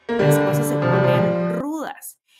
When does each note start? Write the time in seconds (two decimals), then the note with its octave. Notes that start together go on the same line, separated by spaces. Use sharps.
0.09 A#3
0.19 D3 G3
0.51 D3
0.82 C3 F3
0.93 G3
1.04 F3
1.14 F3 G3